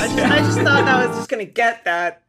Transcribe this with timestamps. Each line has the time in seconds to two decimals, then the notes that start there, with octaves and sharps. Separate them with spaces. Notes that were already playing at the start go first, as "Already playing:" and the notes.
Already playing: G2 C3 E3 A3 C4
0.25 A2 F#3 B3
0.72 E3 G3 A#3 D4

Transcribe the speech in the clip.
I just I just thought that I was just gonna get that.